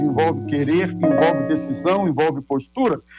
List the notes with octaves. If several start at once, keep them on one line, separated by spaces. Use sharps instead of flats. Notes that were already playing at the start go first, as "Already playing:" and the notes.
Already playing: G#3 F4 F#5
G#2
D#4
F3
C#4 D#5
C#5
D#5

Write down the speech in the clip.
envolve querer, envolve decisão, envolve postura,